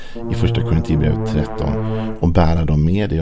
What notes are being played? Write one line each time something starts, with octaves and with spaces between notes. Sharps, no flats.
A#2
A#2
A2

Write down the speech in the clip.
i första Korinthierbrevet 13 och bära dem med dig.